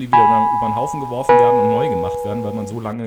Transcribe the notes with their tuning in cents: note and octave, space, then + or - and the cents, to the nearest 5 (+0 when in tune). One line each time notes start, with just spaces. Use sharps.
G#5 +0 B5 -5
B4 -25 G#5 +0